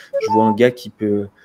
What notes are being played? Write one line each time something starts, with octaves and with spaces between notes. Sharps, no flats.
C#5
A4
A5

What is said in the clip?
Je vois un gars qui peut